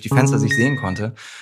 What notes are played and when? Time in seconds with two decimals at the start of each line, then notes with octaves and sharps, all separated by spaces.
0.11 C#3
0.51 A#6